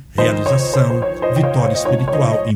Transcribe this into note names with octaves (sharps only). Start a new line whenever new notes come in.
F2 D#3 C5 D#5
C#5
C5
C5
C#5
C5 D#5
G5
C#5 F5
C#5
D#5
G#2 F3 C#5
C#5
C5 D#5
D#5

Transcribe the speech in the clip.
realização, vitória espiritual em